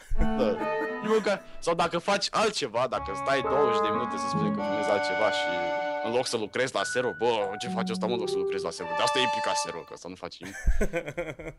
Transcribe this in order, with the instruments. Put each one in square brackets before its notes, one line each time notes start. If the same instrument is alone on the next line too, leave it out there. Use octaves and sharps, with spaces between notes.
[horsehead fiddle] A3 F#5
A4 D#5
B3
E5
[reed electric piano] C#2 [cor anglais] C#4
[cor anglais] G#3 [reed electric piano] A4 E6
[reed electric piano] A#3 [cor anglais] C#4
[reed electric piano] E3 G#3
[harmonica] D4 F#5
[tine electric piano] F#6
F#5
F#3
F#4
G4
[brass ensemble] D5 A5